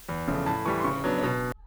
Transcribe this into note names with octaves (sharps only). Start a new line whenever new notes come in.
E2
C#3 F3 A3
A2 A5
E3 G3 C#6
C6
C#3 C#6
F#3 B3 D4
B2